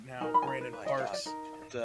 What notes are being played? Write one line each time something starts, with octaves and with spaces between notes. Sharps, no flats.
D#4 A#4 G#5
B5
G#5
A#5
B4
B4
D#5
F5
D5
D#4 A#4